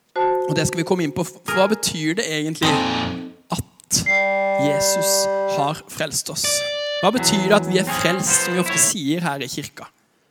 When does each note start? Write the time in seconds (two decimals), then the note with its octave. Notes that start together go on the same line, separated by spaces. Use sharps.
0.16 F#4 C5 A5
1.48 G#4 A#4
2.63 F2 A#2 C4 D#4 A4 G#5
4.06 G3 C7
6.44 D5
7.16 E2 F#3
7.87 C4 C#4 G#4
8.27 F3 B3 C5
8.66 E4 C#5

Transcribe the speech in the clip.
Og Det skal vi komme inn på. For hva betyr det egentlig at Jesus har frelst oss? Hva betyr det at vi er frelst, som vi ofte sier her i kirka?